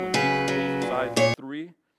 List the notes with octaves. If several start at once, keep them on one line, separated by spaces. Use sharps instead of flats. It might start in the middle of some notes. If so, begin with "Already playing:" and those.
Already playing: F#3
C#3 B4
F#3
A#2
A#2 C#5